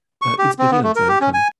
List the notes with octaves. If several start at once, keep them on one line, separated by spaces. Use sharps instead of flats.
C#6
G4
C4
B3
A3
A#4
G4
C#4
G#5